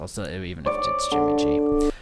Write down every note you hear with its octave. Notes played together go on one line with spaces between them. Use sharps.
C#5 D5
D3